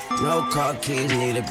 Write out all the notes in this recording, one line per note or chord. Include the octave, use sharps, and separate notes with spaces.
B3 D6